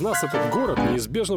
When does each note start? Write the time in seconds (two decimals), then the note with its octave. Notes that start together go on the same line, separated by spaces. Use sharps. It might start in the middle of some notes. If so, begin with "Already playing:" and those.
0.12 F5 C6 F6 F#6 G#6 B6
0.34 D3 A4 A#4 D5
0.51 A#5 B5
0.76 C#2 G#3 B3 D4 F#5 G#5